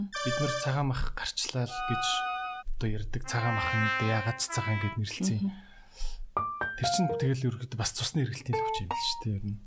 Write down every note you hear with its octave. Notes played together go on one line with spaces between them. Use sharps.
D5 D6 G6 A6
F#5 D#6
C4
E4
D6
G6
F5
A#4
A4
A#5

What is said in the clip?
Бид нэр цагаан мах гарчлал гэж одоо ярьдаг цагаан мах нь одоо ягаад ч цагаан гэд нэрлэлцэн. Тэр чинь тэгэл ерөөдөө бас цусны эргэлтийн л хүч юм л шүү дээ, ер нь.